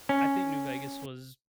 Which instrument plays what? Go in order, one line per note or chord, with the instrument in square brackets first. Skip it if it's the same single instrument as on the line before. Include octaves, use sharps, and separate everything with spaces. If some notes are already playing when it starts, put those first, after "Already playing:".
[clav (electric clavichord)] C#4